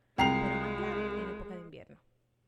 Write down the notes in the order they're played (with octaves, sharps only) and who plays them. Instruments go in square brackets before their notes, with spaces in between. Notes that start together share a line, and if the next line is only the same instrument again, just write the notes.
[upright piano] C2 C7 F7 [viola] G#3 [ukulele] F4 G5 A#5